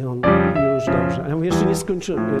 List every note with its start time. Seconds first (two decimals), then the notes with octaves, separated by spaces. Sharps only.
0.23 F2 C#3 G3 D5
0.55 E5
0.87 F2 C#3 F3
1.50 E2 E3 G3
2.14 A2 F3